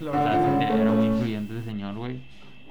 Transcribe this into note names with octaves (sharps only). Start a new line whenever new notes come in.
D3
D3 F3
C#3
D3
A3 C#4
A3 C#4